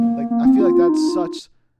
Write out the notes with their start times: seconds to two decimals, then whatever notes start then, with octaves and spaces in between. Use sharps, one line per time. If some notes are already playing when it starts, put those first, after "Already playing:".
Already playing: A#3
0.30 A#3
0.45 C4
0.60 F4
0.74 F4
0.89 D#4
1.08 F4